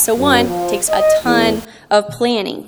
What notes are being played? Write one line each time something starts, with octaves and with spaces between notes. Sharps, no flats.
F#2
F3
D#5
E2